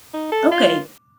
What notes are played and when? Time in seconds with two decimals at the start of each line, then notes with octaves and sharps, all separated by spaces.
0.13 D#4
0.32 A4
0.52 F4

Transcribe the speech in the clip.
Oké,